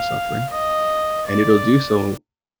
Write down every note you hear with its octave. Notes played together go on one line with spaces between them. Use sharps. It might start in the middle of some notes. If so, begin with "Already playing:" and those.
Already playing: F5
D#5
D5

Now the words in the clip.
suffering. And it'll do so,